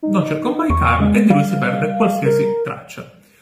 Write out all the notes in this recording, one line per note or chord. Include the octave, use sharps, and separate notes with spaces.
D#4
E2 C#6
G#3
G3 F5
A#4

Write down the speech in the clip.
Non cercò mai Carl e di lui si perde qualsiasi traccia.